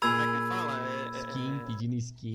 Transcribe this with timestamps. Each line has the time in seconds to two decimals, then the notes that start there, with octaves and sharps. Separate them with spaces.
0.02 A#2 G#4 B5 E6 G#6